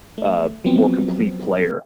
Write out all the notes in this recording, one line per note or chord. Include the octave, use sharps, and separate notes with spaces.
A3
F3 F#3 B3 C4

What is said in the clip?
uh, more complete player.